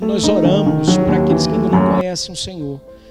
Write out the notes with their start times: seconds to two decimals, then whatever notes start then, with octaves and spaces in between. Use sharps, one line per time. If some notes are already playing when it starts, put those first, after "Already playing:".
0.02 A3
0.24 D#4
0.45 D#3
0.66 D#3
0.88 F#3
1.09 D#2
1.30 E3
1.52 A3
1.73 F#2